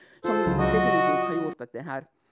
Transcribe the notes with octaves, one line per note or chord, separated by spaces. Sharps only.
F4 A4 C5
C#2 F#3 F4
F#4 D5 D#5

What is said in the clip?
som definitivt har gjort att den här,